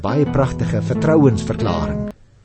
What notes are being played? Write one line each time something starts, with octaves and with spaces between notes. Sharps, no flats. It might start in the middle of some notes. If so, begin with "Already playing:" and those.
C4
E2 B2 B3
G#2 E3
G#2 E3 A3
E2 B2
A3
E2 B2 G#3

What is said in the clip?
baie pragtige vertrouensverklaring.